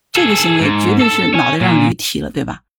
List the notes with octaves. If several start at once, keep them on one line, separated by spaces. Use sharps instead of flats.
G#4 A4
G#2
A4 A5
C#5 G#5
A#2